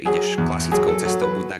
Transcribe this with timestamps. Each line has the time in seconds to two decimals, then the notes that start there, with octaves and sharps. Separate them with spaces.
0.05 F#3 G#4
0.38 E2
0.72 F#3 G#4
0.88 A4
1.05 F#3
1.22 B4